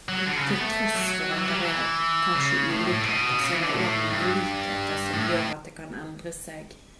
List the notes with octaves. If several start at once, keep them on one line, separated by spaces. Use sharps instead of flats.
F#3
D3
C#3
B3
A3
F#3
E3
F#3
G3
F#3
E3
C#3
A2
A2
B2
C#3
E3
D3
A2
G2
A2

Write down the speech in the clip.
Mm. Til tross for at det er kanskje ulikheter, så er det òg mange likheter som gjør at det kan endre seg